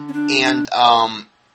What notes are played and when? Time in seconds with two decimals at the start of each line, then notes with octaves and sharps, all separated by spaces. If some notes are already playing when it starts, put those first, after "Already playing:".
Already playing: D3
0.08 C#4
0.13 D4
0.45 D4